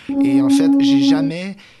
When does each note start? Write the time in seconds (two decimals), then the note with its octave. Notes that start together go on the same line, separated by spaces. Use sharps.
0.09 C#4